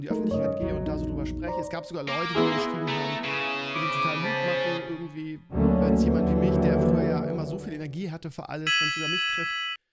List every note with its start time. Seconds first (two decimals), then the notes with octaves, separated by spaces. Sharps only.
0.10 G#3 A3 D#4 A#4
0.31 F#2 C#3 C#5 D#5
0.61 A#1 E2 F#3
0.86 D#4
1.47 C5 D5 A#5
2.08 A#3 D6
2.35 B3 E4 G#4 C6
2.88 A3 A#5
3.24 C#3 E7
3.74 C5 B5 D6 D7
4.23 C5 A5 B6
5.52 D2 D3 F#3 A3 A#3 C#4
6.00 D#2 D3 E3 F#3
8.67 E6 G#6 B6 D#7 E7 F#7